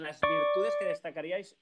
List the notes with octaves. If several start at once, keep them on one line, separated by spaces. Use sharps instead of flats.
D5 C#6